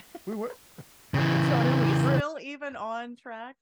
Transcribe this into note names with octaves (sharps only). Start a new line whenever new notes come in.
C#3 E3